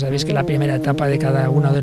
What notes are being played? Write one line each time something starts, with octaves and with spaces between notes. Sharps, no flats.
C#3
D#3
G#3
F3
D#3
C#3
D#3
C#3
D#3